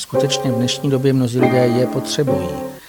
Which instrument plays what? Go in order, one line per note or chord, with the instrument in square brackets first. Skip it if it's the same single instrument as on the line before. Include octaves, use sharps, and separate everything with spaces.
[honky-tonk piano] C#3 C4 G4 C5
A2 G#3 D4 D#5 G5 C7
D3 F#3 C4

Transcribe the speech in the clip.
Skutečně v dnešní době mnozí lidé je potřebují.